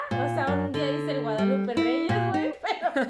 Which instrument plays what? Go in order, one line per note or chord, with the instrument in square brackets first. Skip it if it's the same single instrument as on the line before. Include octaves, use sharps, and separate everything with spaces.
[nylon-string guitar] A#2
F#2
D3
G3
E4
A#2
D#4